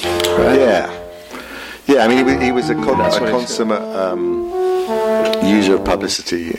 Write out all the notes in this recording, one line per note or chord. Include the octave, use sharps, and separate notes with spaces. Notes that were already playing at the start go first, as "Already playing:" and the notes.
F2
G5
F4
D#1
F#5
D#3
A3
F2
D#5
A3
F4
F#4
A3
G2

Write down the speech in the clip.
right? Yeah, yeah. I mean, he was, he was a, con- a consummate um, user of publicity.